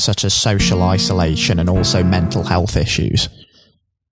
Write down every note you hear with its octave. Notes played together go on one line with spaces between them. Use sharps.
C#3 F3 A#3
C3 F#3 G#3 E4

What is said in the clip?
Such as social isolation and also mental health issues.